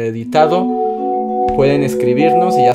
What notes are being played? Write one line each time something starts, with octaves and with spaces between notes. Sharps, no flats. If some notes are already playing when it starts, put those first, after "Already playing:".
B3
F#4 A4 F#5
B3
F#4 A4 F#5
A3
C#4 F#4 B4 F#5
A3
C#4 F#4 B4 F#5
A3
F#4 B4
A3
F#4 B4
A3
F#4 B4 F#5
A3
F#4 B4 F#5